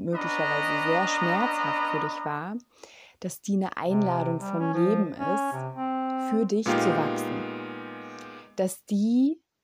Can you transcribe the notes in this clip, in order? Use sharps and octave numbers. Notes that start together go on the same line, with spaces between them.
B3 C#4 D4 D#5 A#5 B5
C3
G3
C#4
F3
C#4
C3
C4
A#2 G#3 B3 D#4 F4 G4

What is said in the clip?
möglicherweise sehr schmerzhaft für dich war, dass die eine Einladung vom Leben ist, für dich zu wachsen. Dass die